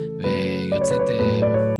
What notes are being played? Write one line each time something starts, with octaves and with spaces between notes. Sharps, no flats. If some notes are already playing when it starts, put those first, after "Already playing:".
Already playing: C#3 E3 A3 A4
C#3 F#3 A3 B4
D5
C#5
B4
C#5
A2 F#3 A3 B4
D5
C#5